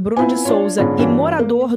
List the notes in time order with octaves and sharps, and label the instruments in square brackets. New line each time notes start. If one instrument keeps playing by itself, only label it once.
[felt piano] B3 C4 E4 F4 B4 G#5
D4 F4 C#5
G#2 D3 B3 C#4 D4 F4
G2 E3 A#3 C#4 D4 F#4
A#3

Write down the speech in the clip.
Bruno de Souza e morador